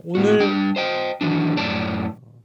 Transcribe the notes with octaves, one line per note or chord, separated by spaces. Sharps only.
A2 F#4
G3 D4 G5
C5 D#5 G5
D#3 E3 F#3 D4
F#2 A2 C#5 D5 A5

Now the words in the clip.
오늘, 어,